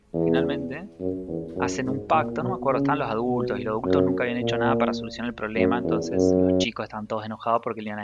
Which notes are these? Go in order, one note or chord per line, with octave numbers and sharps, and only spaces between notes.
E2
F#2
E2
F#2
G#2
A#2
B2
C#3
B2
F#2
A#2
F#2
E2
F#2